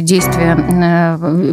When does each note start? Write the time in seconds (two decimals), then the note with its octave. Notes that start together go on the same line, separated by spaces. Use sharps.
0.19 C2 E3 F#4 D6 C#7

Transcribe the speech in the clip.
действия э,